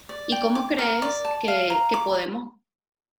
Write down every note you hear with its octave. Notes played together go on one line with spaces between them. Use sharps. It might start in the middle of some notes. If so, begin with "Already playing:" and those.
D5
G5
D6
A#4
D5
A5
F5
A#5
D6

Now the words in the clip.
¿Y cómo crees que podemos